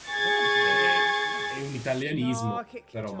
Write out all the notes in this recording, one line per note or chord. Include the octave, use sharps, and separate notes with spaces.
G#4 C#6 G#6 A6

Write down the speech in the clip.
Davvero si dice È, così? Incredibile. è un italianismo, No, che- che però gioco.